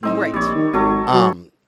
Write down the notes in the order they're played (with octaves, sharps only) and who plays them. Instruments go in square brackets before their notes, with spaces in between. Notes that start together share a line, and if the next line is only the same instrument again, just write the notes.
[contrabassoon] A2 [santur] C4 D#4 E6
[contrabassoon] A#1 [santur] G3 C#5
[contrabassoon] D#3
[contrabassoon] G#1 [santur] F#3 A4 C#6
[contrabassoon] F#3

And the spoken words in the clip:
Right. um,